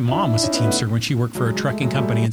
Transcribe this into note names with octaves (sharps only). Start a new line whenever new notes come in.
D4 E4
D4 E4
C#4 D#4
B3 C#4
A3 B3
F#3 G#3
G#3
A3
F#3 G#3
G3 A3